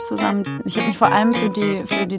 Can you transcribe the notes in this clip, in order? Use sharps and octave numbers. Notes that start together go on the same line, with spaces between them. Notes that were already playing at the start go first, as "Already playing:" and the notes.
Already playing: A#4
A3 C4 E4
C#3
F3 A#3 C#4
C#3 B4
F3 A#3 C#4
D#3
G#3 C#4 E4 G#4